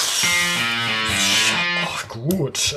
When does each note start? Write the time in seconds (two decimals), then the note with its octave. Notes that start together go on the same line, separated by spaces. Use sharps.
0.24 F3
0.56 A#2
0.88 A2
1.09 G2
1.32 A2
1.52 F3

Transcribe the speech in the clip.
ja oh, gut.